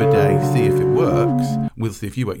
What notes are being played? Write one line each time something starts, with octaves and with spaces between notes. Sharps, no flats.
C#3 A4
D3 G#4
F#3
D3 F#4
F#4
D4
C#3 F4
B3
A3